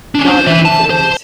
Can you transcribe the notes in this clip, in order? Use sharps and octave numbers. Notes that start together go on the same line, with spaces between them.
C#4 D4
C5
E3 E5
A5
C5